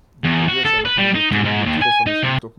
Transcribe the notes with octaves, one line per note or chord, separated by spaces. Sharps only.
E2
F#4
A4
B4
G3
D#4
G#2
G#2
D#2
G#5
D#4
C3